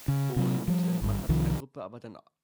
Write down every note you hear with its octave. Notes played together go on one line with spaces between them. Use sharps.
C#3
C3 F#3
F3 G3
G#1 G2
C2 D#3 F3